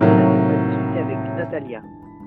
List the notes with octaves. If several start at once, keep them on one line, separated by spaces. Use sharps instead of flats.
A2 C3 D#3 F#3 A#3